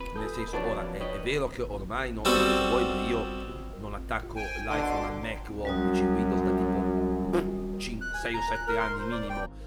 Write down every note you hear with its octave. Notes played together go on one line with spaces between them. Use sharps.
B4
A4 G#5 D#6 G6
F2 D4 F#4 B4 C#5 D5 A5
B4 C#5 D#5 G5
G3 B3 C4 F#4 A4
G5 G#5
B2 D3 C6 D6
F#2 G3 F#4 D#6
F#6
G#5
A#5
F#6
A#4
C6
C5
D5
G5